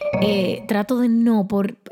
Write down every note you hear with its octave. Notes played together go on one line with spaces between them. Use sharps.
D5
B2 F#3 A#3 C#5 D#5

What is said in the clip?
Eh, trato de no, por,